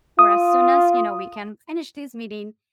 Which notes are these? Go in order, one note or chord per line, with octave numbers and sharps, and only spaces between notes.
F4 D#6